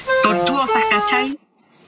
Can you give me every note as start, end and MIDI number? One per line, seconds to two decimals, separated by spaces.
0.06 0.21 72
0.26 0.51 53
0.67 0.88 69
0.90 1.19 68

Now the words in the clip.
tortuosas, ¿cachai?